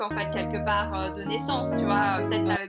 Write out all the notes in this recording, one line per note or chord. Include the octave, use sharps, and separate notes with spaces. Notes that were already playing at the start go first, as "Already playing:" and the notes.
D#2 D#4
A#3
A#3
A#3
A#3 D#4
D#3 C#4
F#2 D#4
A#3 C#4 E4
G#2 C#4 E4
F#3 E4 G#4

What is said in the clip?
en fait quelque part euh, de naissance, tu vois. Peut-être ouais.